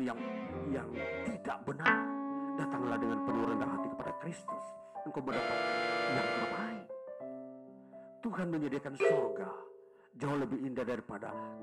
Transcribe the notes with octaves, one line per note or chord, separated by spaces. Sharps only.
F#3 A3 B3 C4
F2 D#3
E2 C#4 A#4 C5
A3 B3 C#4
A#2 D3 E3 D5 F5
G4 G#4 A#4 C5 E5